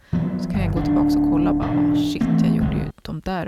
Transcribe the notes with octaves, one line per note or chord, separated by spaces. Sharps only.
F3 F#3 B3
G1
D1 D4
E1 G#2 C#3 D4
E3 A3 A#3 C4
D1 C2 D3 G#3